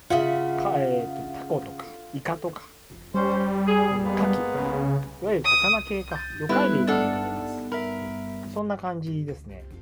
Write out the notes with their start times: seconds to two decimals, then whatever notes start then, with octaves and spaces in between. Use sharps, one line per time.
0.10 C#3 F4 E5 F#5
3.14 G3 C#4 C5
3.68 G#4
4.05 G#3 A#3 B3
4.54 C#3
5.45 D#6
6.11 G6 A6
6.49 G3 B3 D#4 E4 A4 B4 F#6
6.87 D4 A4 D5 F#5 F6
7.72 A#4 E5 B5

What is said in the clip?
か、えっ、ー、と、タコとか、イカとか、えー、牡蠣。いわゆる魚系か、魚介類がいいと思います。そんな感じですね。